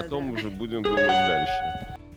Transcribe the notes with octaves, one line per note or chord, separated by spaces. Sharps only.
G#4
C#5
F#5